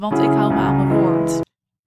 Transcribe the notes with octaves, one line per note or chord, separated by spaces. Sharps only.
C#3 F#3 C#4 E4 G#4
C#2 C#3 F#3
E3 G#3 E4